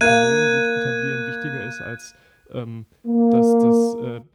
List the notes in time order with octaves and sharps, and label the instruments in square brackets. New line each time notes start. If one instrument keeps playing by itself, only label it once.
[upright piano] A#3 F5 [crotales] F#6 G#6 D#7
[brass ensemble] A#3